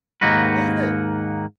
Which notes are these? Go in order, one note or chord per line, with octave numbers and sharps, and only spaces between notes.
D#2 G#2 A#3 D#4 F#4 B4